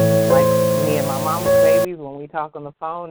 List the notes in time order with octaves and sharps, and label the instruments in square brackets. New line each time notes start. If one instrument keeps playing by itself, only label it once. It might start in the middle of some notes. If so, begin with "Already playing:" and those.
Already playing: [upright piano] A2 E3 C#5
C5
C#5